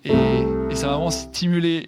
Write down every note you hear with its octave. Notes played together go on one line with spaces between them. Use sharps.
C2 A3